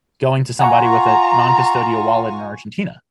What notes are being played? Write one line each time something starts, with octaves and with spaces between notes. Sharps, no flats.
F4 F#5 G#5 A#5 C#6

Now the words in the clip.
going to somebody with a non-custodial wallet in Argentina.